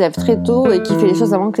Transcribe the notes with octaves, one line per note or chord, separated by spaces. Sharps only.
F2
A3
E3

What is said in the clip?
lève très tôt et qui fait les choses avant que